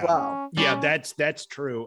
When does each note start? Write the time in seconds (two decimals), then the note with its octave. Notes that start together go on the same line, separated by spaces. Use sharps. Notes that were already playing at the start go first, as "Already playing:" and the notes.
0.15 C#4
0.57 G3 C#4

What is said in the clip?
as well. Yeah, that's that's true.